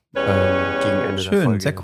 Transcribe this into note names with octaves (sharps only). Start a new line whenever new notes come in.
E2 G3 C#4 B4 C#5